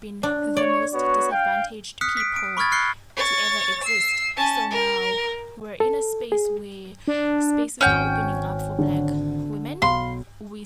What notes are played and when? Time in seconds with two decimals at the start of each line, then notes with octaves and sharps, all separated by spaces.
0.23 D4
0.57 C#5 D5
0.93 B3 F#4 C#5
1.31 F5 G5
2.01 D#6 F6 F#6 B6 C#7
2.17 B6 D7
2.36 D7
2.57 B5 C#6 D#6 F6 G#6 A6
2.72 F6 F#6 C7 C#7 G7
3.16 C#5 A6
3.83 E6 C7
4.37 C#4 A5
4.70 A#4
5.80 A4
6.32 G#4
7.08 D4
7.81 G#1 C#4 F#5 G5 F#6
8.79 D3
9.82 B1 F5 B5 C6